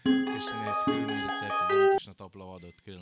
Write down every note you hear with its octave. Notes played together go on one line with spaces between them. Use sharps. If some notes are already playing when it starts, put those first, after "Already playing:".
C4 G#4
G#4
G#5
D#5
C#4 G#4
G#4
G#5
D#5
G4